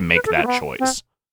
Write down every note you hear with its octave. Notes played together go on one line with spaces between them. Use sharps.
B4
A4
F4
A3
B3
C4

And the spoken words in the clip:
make that choice.